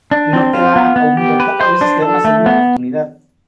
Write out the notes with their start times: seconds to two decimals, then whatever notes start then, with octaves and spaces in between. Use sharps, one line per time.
0.11 D4
0.33 C4
0.53 F4
0.76 B3
0.96 B3
1.17 G4
1.40 B4
1.61 C5
1.81 D4
2.02 A4
2.25 A3
2.46 B3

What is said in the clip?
no te da, o, pocas veces te da una segunda oportunidad.